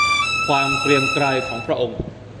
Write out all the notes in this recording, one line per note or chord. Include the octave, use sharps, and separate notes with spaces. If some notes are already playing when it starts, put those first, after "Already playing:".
Already playing: D6
E6